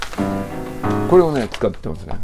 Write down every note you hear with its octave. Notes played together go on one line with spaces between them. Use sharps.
D2 G2 C3 D#3 F#3 B3
D2 C3 D#3 F#3 B3
D#2 G#2 C#3 F#3 A3 C#4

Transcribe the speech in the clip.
これをね使ってますね。